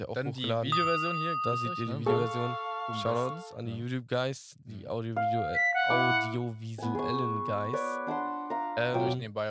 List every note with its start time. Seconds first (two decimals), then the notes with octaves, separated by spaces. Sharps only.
0.72 D#6
2.06 G#4 A4 F5 C#6
5.16 F5
5.55 B6
5.74 F#5
5.90 E4 D6
6.78 B3 G#5
6.95 G#4 C#6
7.73 B4 C#5 D5
8.07 D4 F#5 A5 C6
8.50 F5 A#5
8.94 F#3 F4 G5 D6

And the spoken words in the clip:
ja auch Dann die hochgeladen. Videoversion hier. da seht euch, ihr die ne? Videoversion. Guten Shoutouts an die Ja. YouTube-Guys, die Mhm. Audio -Video audiovisuellen Guys. Ähm, nebenbei